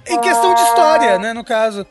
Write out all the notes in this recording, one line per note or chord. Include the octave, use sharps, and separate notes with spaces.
A#3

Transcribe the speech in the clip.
Em questão de história, né, no caso.